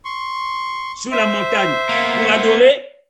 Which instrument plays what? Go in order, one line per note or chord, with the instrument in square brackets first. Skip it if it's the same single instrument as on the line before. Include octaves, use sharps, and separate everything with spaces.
[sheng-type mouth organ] C6 C#6
C5 E5
[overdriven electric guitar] A#3 B3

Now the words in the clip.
Sur la montagne. Pour adorer,